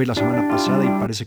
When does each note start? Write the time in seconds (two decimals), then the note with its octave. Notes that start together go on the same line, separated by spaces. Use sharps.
0.16 D4 E4 G4
0.34 D4
0.50 E4 F4 G4
0.66 G3
0.83 D4 E4 G4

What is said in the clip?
ir la semana pasada y parece